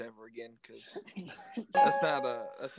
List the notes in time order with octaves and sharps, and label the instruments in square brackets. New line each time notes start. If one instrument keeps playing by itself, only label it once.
[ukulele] C#5 G#5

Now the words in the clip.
ever again, because that's not uh that's